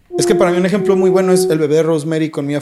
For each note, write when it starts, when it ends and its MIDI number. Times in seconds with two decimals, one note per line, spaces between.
0.13 0.62 65
0.79 1.55 66